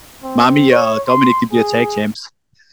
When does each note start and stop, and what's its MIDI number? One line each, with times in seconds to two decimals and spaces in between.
0.23 0.67 60
0.71 1.01 73
1.08 1.42 84
1.52 2.04 68